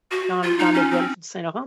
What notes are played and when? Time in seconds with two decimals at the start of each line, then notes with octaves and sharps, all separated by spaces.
0.11 F#4
0.43 F4
0.59 D#4
0.74 C#4
0.91 C4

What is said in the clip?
dans, dans, le golfe du Saint-Laurent.